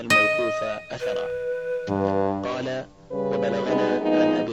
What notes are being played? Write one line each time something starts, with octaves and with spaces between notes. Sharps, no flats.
D#5
B4
G2
C#3 G3 B4
G3 G#3 B3 D#4 B4
F3 G#3 A#3 B3 D#4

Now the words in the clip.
الموقوف أثرا. قال وبلغنا عن أبي